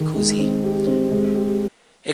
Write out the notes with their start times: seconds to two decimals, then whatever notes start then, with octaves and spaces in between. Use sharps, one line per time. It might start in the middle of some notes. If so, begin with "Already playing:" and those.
Already playing: D#3
0.16 G#3
0.39 C4
0.64 G4
0.87 C4
1.11 G#3
1.35 G4